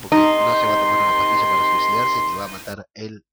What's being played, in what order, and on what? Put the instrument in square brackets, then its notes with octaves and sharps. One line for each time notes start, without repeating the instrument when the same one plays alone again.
[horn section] C3 D#3 C6 [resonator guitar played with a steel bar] D#4